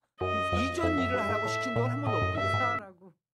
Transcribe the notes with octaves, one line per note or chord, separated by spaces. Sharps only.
F#2 D#5
F2
F2 E5
F#2
G2
G#2
A2
A#2
A2 D#5
F#2
G2 E5
G#2